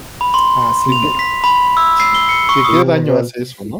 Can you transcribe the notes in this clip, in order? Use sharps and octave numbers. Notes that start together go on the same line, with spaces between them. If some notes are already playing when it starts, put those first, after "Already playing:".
B5
C6
F7
B6
B5
E6
C7
G7
C#7
C#6
D#6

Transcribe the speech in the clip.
Así pero. Sí. ¿Qué, qué daño hace eso, no?